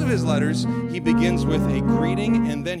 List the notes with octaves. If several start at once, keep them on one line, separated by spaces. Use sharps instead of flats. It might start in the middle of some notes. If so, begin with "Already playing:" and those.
Already playing: E2 B2
G3
A#3
C#2 C#3 A#3
G3
A#3
A#3